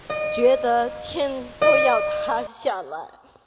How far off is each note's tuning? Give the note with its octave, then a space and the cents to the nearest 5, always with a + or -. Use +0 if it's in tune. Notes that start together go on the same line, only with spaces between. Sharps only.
D#5 -30
D#5 -45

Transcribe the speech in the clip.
觉得天都要塌下来。